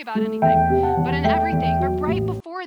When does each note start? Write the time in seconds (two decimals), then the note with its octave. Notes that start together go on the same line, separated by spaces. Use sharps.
0.15 A3
0.42 E2 E5 G5
0.69 C3
0.83 F#5 A5
0.97 E2
1.24 A3 E5 G5
1.52 E2
1.79 F#3
2.07 A1